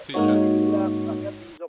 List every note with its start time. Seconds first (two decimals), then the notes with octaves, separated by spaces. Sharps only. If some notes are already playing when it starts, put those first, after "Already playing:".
0.14 G#2 G#3 A#3 D#4 F#4 C#5